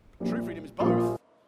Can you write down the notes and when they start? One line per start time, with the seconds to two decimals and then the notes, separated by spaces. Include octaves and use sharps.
0.20 A#1 A#2 G3
0.80 A#1 A#2 G3 A#3 F4